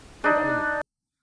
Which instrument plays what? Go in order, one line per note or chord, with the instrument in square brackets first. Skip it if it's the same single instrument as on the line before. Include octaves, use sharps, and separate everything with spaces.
[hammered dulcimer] D4 D#4